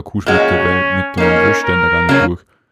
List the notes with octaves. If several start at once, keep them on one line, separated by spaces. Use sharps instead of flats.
A#2 G#3 C#4 F#4
A#3 C#4 D#4 A#4
A#4
C#3 F#3 A#3 C#4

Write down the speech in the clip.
kommst du mit, der, mit dem Wäschständer gar nicht durch.